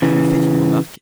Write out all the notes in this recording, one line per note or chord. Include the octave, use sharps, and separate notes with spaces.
C#3 E3